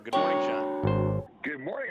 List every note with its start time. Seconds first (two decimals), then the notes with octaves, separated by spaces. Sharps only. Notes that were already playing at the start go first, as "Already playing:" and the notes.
0.13 D4 F#4 C#5 G5
0.83 G#1 C5